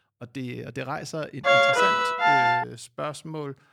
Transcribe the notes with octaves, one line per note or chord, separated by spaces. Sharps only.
C#5 F5
B4 E5
F5 A5